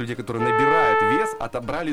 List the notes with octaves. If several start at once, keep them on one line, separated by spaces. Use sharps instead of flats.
A4